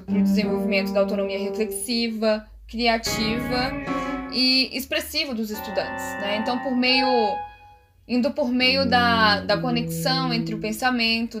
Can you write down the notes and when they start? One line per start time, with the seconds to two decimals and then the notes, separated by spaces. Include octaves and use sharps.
0.08 G3 A3 D4
0.43 G3 A#3
3.06 D1 C3 D#3 G#3 C#4 G#4
3.87 F3 C4 F#4 C#5
5.54 F#3 C4 D4 A5 A#5
6.89 B4 G#5
8.62 F#2
9.50 E3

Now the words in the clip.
para o desenvolvimento da autonomia reflexiva, criativa e expressiva dos estudantes. Né? Então, por meio indo por meio da, da conexão entre o pensamento,